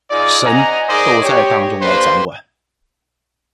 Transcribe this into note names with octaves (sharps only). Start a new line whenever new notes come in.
D#4 F4 G#4 D5
C5 D#5 F#5 G#5 A#5
D#4 G#4 A#4 C5 D5 D#5
G4 C#5
A#3 D4 G4 B4 C5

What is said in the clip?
神都在当中来掌管，